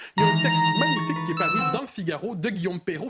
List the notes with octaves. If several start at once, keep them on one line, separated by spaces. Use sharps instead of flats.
D#3 E3 G#3 A#5
C#6 A6
B4
E6
C4 F#5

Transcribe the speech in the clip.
Il y a un texte magnifique qui est paru dans le Figaro de Guillaume Perrault